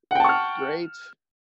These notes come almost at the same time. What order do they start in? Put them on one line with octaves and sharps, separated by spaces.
F#5 G5 A5 C#6 F6